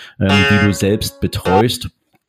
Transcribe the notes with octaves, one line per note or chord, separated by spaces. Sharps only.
C#3
B2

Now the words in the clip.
ähm, die du selbst betreust.